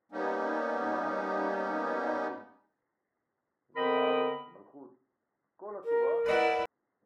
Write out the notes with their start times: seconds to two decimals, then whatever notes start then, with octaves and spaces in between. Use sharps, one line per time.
0.12 G3 A#3 B3 C#4 D#4
3.75 D3 B3 C4 A#4 D#5 B5
5.84 A#4
6.26 E4 B4 D5 D#5 F#5